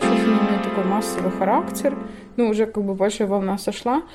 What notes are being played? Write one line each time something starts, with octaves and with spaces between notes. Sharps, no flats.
G3 A3 C4 F4 G#4